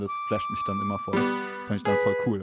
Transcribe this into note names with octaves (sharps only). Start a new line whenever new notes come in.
D6
G3 B3
G#4 B4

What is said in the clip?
das flasht mich dann immer voll. Fand ich dann voll cool.